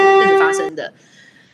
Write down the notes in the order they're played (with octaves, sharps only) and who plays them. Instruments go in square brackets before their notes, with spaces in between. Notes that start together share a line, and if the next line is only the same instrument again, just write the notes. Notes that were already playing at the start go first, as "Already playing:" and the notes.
Already playing: [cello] G4